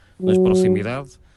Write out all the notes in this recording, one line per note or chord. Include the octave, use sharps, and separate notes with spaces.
F#3